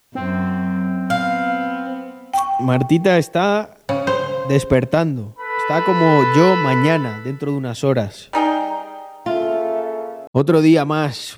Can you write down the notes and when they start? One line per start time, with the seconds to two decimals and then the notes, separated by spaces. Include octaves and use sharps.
0.15 F#2 C4
1.10 B3 F5
2.34 G5 C#6
3.89 C#3
4.07 C5
5.38 A4 B4 B5
8.33 G3 D#4 G#4 G5
9.26 C#3 A#3 F4 A4 E5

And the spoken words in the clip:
Martita está despertando. Está como yo mañana, dentro de unas horas. Otro día más.